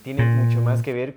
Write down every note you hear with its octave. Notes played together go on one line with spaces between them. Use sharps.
A#2